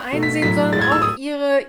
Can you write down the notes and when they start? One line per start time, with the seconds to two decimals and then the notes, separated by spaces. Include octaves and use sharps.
0.12 B2 A3
0.23 B6
0.42 A2 F#3 A3 B6
0.72 A2 G#3 A6
0.81 G#6
0.92 E6
1.02 D#6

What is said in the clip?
einsehen, sondern auch Ihre